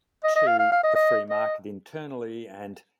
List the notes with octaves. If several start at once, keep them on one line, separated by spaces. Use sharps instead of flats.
D#5
D#5
F5
F5
F5
D#5
D#5
D#5